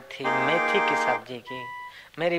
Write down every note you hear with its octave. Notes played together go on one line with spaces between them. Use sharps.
A#3 D#4 G#4 G5 C6 D6
B5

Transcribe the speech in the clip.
थी मेथी की सब्ज़ी की। मेरी